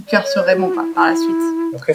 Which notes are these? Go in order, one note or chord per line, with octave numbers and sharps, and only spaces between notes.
D5
C#5
C5
F#4
E4
E4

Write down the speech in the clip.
de cœur sur Raymond, quoi, par la suite. Après,